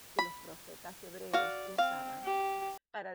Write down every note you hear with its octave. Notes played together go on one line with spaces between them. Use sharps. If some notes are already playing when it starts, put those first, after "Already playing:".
B5
F#4 D5 F5
C4 F5
G4